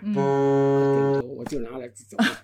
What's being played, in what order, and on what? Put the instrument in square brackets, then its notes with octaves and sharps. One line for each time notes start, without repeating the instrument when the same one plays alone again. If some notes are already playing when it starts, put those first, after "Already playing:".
[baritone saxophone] C#3